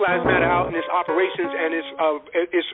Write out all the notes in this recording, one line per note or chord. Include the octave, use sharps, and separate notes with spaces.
F3 B3
B1 C3 F#3 C#4 G5
C5 D5
G4 A#4 B4 C#5
C#4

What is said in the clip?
Lives Matter out in its operations and its, uh, its,